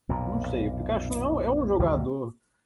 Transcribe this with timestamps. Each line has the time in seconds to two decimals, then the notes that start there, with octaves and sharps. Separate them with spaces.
0.09 B1 F2 A#2
1.79 G#1 D2 C3 F#3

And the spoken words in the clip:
não sei. O Pikachu é um, é um jogador